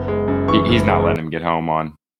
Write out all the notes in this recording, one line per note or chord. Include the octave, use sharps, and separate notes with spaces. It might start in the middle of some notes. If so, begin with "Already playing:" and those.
Already playing: F#1 B3
G#3
F#2
E3 C#6
F#1
G#3